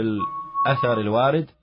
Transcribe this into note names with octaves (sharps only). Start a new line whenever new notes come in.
C#6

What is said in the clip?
الأثر الوارد